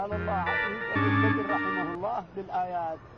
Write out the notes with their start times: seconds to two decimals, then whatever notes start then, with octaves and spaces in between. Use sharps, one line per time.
0.12 F2
0.46 A#4 B4 D5 A5
0.81 A#4
0.95 G#2 C#4 D4 A5
1.49 D4 A#4